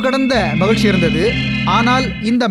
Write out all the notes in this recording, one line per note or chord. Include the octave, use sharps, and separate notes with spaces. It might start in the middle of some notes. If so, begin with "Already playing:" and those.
Already playing: A3
C2 C3 G#3 A3
C4
B3
C2 C3 F3 G#3 C4
B3
B3